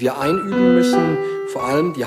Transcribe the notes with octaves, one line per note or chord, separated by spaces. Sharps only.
E6
B3
G4
C#6